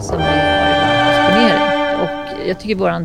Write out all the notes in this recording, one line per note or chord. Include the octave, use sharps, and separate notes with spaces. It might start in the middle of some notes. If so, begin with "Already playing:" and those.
D4 G5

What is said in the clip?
som vi har i vår positionering. Och jag tycker vår